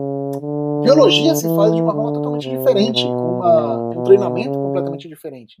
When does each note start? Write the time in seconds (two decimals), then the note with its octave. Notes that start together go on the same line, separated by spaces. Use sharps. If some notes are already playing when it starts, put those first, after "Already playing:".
Already playing: C#3
0.41 D3
1.42 E3
1.93 D3
2.43 C3
2.93 B2
3.44 A#2
3.95 B2
4.44 C#3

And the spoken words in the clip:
biologia se faz de uma forma totalmente diferente, com, uma, com um treinamento completamente diferente.